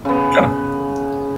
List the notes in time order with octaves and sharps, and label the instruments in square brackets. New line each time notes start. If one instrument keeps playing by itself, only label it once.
[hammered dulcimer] C#3 B3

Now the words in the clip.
Claro.